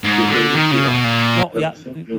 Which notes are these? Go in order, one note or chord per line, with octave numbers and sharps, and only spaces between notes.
G#2
D3
D#3
C#3
B2
A#2